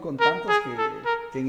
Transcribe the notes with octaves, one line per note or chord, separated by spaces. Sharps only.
A#4
G#4
A4
A#4